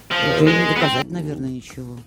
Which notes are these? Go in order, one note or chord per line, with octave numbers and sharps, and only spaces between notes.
F3
G#3
B3
C4